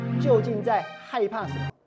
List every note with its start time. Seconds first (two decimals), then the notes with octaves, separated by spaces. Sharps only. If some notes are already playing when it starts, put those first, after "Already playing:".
Already playing: C3 F3 A#3
0.61 D#5 G5
1.38 F2 C#3 G5 A#5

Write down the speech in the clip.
究竟在害怕什么？